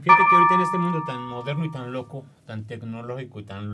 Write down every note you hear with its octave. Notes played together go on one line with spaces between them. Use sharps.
A#5 D6 A6 D7